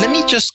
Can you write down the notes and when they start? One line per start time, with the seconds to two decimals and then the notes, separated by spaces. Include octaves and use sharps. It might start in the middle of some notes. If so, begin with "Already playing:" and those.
Already playing: C4 E4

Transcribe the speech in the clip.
let me just